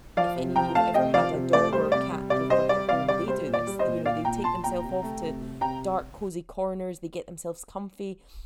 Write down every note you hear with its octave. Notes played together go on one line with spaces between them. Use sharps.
F3 D5 F5
C3
F3 G5 A#5
A3 F5 A5
C3 D#5 G5
F3 D5 F5
C3
A3 D5
G3 C5
C3 D5
G3
C3 D5
G3 C5 D#5
G3 D5
C3 D5 F5
G3 D5
G3 C5
A#2
D5
G3
C5 D#5
A#2
A#2 D5 F5
A#2 G5 A#5
A#2 A5 C6
A#2 G5 A#5
C3
A3
C3
C3
C3 G5 A#5